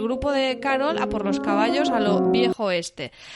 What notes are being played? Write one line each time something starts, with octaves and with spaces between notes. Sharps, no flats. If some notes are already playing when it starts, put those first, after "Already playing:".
Already playing: C4
C5
C5
A#3
C5
G#3
C#4
C#4
E4
F4
C4
F#3
F#3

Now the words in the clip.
grupo de Carol a por los caballos a lo viejo oeste.